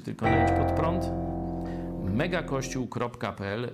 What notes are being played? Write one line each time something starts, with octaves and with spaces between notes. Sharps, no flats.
F1 E4 G5 A#6 B6 D7